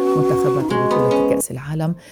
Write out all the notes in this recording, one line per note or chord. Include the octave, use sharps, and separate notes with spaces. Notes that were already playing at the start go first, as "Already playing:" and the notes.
Already playing: B3 C#4 F#4
D#4
G#3 F#4
B3
G#4
C#4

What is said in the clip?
منتخبات بطولة كأس العالم